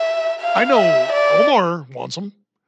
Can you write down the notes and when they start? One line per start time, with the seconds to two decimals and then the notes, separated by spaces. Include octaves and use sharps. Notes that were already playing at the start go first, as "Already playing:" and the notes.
Already playing: E5
0.41 F5
0.77 E5
1.13 D5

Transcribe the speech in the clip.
I know Omar wants them